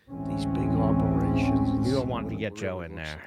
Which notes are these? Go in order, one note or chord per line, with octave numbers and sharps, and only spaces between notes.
A1 D2 E3 G#3 C4 C#4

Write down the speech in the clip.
these big operations. And You don't want to it get Joe really in there.